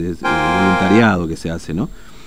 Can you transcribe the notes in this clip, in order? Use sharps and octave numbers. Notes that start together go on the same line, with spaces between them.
A#3 F4 A#4 C5 G5 G#5